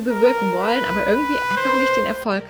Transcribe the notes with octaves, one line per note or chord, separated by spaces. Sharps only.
A#4
B4
B4
C5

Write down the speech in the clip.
bewirken wollen, aber irgendwie einfach nicht den Erfolg